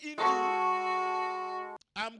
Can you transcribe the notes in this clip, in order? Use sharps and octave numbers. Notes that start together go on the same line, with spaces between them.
G#3 F#4 A4 C#6